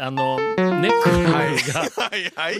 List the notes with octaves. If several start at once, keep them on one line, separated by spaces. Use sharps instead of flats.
A5
A4
F#3
F4
A#4
F3
E3
A#4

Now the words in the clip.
あの、ネックはい。が。